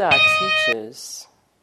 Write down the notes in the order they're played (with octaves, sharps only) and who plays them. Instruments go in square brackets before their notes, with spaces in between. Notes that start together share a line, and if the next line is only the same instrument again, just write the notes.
[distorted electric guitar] D#5